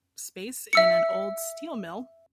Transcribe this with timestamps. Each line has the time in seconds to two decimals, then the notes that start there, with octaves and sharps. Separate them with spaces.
0.73 E5 E6 C#7